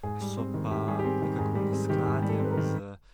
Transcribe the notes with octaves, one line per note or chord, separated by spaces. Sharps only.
G#2 G#4
G3
C4
D#3
G#2 G4
G3 G#4
G4
C4 G#4
D#3 G4
G#2 G#4
G3 G4
C4 G#4
D#3 G4
G#2 G#4
G3
A4
C4
B4
A#4
D#3